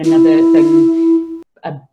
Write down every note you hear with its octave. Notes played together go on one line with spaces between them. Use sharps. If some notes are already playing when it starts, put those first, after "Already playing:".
E4